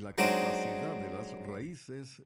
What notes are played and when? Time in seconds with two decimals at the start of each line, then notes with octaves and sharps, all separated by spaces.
0.18 F#3 G#3 C4 D4 D#4 F#4